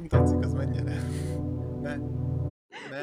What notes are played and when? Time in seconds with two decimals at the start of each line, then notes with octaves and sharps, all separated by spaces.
0.12 F2 B2 D3